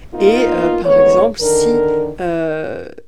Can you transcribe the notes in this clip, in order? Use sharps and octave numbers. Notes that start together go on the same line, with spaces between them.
A#3 B3 D#4 F4
D2 G#2 B3 C#5
D3 D#3 D4 A#4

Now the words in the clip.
et euh, par exemple si euh,